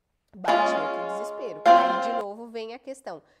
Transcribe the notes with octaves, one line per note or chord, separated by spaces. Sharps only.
G#3 C#4 F4
C4 F4 C5 F5